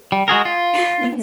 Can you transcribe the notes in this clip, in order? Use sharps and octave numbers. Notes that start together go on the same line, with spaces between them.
G3
G#3 F#4 G#4 A#4
F4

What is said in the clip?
like than mm-hmm.